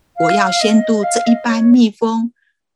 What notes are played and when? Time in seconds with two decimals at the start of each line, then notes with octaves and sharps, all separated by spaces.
0.16 F5
0.59 D#5
1.02 F5
1.25 D#5
1.47 C#5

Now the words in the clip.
我要先度这一班蜜蜂